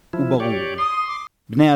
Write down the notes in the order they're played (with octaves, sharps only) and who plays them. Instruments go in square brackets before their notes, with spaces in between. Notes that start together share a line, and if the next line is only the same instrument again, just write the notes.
[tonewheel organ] F3 E4
G4 C#5 D5
[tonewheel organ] C6 [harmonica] D#6
[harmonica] D6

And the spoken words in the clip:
וברור. בני